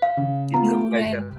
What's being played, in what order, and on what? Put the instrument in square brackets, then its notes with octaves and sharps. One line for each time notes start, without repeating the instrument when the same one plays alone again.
[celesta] F5
[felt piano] C#3
[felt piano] B3 F4 [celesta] A#5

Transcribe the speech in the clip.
gitu Ilmunya belajar